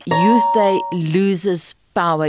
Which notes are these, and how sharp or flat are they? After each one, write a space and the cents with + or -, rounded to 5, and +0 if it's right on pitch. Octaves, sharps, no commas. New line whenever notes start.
C#5 +30 A#5 +0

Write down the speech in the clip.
Youth Day loses power.